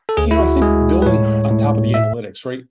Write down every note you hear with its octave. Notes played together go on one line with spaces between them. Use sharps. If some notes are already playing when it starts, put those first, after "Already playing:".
A4
D2 G#4
E4
F#4
G#3 G#4
B4
A2 C#5
A2
E5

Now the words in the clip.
You know, I think building on top of the analytics, right?